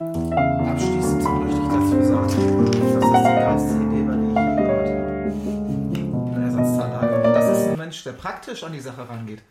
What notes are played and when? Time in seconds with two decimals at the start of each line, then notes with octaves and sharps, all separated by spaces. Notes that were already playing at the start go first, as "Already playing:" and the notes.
Already playing: E3 E5
0.14 E2
0.32 E5
0.37 C#3 F5
0.59 E2
0.81 F#3
1.03 D2
1.25 D2 B5
1.48 D3
1.69 G2
1.92 C4
2.14 G2
2.37 G3
2.59 A#2
2.81 C4
3.02 A#2 A#5
3.14 F#5
3.25 C4 F5
3.37 D#5
3.47 D2
3.69 A3
3.92 D2
4.14 A3
4.36 D2 F5
4.47 E5
4.57 G3 D#5
4.69 C#5
4.80 D2
5.02 D2
5.25 G#3
5.46 G#3
5.68 C#3
5.91 F3
6.13 B2
6.36 B3
6.57 B2 D#5
6.79 B3
7.01 A#2 D5
7.12 C#5
7.24 A#3 D5
7.36 D#5
7.47 G3